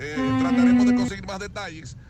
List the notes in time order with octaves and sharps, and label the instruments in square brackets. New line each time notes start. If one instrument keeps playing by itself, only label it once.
[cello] C4
B3